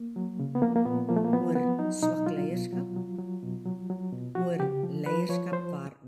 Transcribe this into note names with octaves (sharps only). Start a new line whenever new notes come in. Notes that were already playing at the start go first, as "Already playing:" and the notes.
Already playing: A#3
F#3
C#3
B3
F3 A#3
A#3
A#2 B3
F3 A#3
A3
A#3
F3 B3
F#3 B3
F#3 D#4
B2 D#4
F#3 F4
B2
F#3
F#3
F#3
B2
F#3
F#3
B2
F3 F#4
C#3 G4
F3
F3 B4
F3 C#5
F3 C5